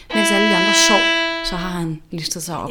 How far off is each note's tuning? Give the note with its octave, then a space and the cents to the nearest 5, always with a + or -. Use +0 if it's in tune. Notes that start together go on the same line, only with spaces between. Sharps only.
E4 +5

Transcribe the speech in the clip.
mens alle de andre sov, så har han listet sig op.